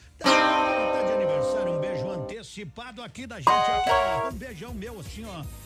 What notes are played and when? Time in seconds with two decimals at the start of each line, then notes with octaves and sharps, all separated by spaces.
0.24 G2 C4 D#4
3.47 G#4 D#5 F#5 C6
3.87 E4 A#4 C#5